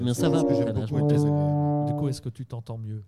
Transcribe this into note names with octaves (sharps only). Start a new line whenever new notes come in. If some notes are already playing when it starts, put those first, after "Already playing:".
C#4 D4 F4 A#4 C#5
D3